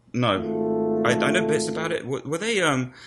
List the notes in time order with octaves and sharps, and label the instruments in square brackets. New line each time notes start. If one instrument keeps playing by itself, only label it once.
[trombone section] G#1 A3 F4 A4